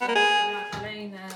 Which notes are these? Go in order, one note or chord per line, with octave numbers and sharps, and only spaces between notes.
B3
A#3
G#4